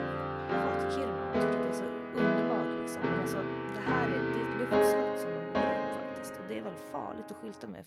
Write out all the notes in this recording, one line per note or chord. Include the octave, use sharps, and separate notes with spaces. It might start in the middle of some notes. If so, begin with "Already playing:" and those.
Already playing: F2 D3 G3 C4 F4
F2 D3 G3 C4 F4
E3 G#3 B3 E4
E3 G#3 B3 E4
E2 C3 E3 A3
E2 C3 E3 A3
G#3 C4 D#4 G#4 C#5
G#3 C4 D#4 G#4 C#5